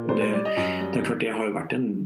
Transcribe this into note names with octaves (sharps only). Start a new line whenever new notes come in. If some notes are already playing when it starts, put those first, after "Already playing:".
Already playing: A#2
G3 C5
C5
G3 D5
D#5
F#2 D#5
G3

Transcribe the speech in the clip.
Og det, det er klart det har jo vært en